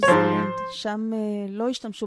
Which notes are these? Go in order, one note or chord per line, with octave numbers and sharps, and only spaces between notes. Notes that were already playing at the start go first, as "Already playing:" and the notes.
C#5
G#2 F3 C5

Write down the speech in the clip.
זילנד? שם אה, לא השתמשו